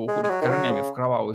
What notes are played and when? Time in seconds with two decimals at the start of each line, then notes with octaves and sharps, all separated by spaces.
0.08 G#3
0.23 G#3
0.30 F#3
0.41 D#3
0.49 F#3
0.71 C#3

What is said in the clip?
уходят корнями в кровавую